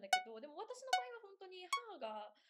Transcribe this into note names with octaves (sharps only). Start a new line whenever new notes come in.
F#5
F#5
C#6